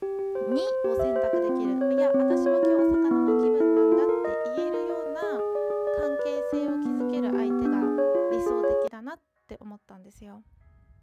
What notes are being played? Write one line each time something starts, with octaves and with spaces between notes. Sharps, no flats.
G4
G4
C5
C5
C5
G4
E5
C5
F4
C4
C4
C#5
C#5
C4
F4
C#5
E4
E4
E4
B3
A4
A4
E4
A4
F4
A#4
D#5
D#5
F4
A#4
D#5
D#5
G#4
G#4
D5
G#4
D5
D5
B4
D5
D4
D4
B3
B4
B3
G4
B3
D4
G#4
C#5
F4
F4
G#4
C#5